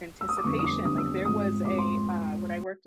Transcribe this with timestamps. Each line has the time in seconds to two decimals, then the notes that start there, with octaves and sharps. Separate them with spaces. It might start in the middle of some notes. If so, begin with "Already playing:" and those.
0.21 E6
0.29 D#6
0.37 D6
0.44 F2 D3 G3 B3 D4 C#6
0.59 D#6
0.64 D6
0.85 F2 D3 G3 B3 D4 D#6
0.98 E6
1.25 G#2 F3 G#3 C4 D#6
1.65 G#2 F3 G#3 C4 D6
1.78 C6